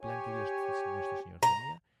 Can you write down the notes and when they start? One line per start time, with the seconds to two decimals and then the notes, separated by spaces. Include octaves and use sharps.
0.01 G4 C#5 G#5
1.43 A#5